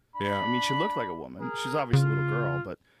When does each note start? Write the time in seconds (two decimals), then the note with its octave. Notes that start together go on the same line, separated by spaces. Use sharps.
0.15 D4 B5
1.40 G#4 A#4
1.93 C#3 F4